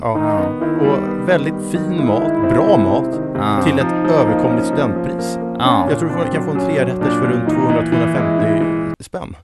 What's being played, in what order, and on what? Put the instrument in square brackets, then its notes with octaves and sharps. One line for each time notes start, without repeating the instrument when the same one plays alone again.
[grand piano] D#3 [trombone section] D#4
[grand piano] B3
[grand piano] D#3 [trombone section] E4
[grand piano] G3
B3
D#3
G3
D#3
[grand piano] G#3 [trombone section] E4
[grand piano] D#3
C4
C3
C4
D#3
C3
C4
[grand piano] F3 [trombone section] D#4
[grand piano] F3
A#3
C#4
F3
F3
A#3
A#3
[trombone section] C#4 [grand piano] D4
[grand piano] A#2
[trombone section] C4 [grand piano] D4
[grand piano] F#3
[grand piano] F#3 [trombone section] C#4
[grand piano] F#3
[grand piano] A#2 [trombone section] D4
[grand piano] A#2
[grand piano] E3 [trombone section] D#4
[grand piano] E3
[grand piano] E3 [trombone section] E4
[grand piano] G#3
E3
E3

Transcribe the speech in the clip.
Ja. Ja. Och väldigt fin mat, bra mat Ja. till ett överkomligt studentpris. Ja. Jag tror du kan få en trerätters för runt 200-250 spänn.